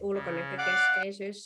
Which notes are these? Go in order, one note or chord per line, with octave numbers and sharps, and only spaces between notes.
C#3
D5 F5 F#5 D6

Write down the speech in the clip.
ulkonäkökeskeisyys